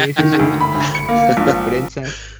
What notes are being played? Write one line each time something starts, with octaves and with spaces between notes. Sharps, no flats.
D#3
D2
B5
D2
C#7
A#3
A#1